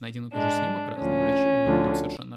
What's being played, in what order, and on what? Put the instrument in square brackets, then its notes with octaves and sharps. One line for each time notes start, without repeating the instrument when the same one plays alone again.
[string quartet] G#2 G#3 D4
D2 D3 F3 C#4
D2 D3 F3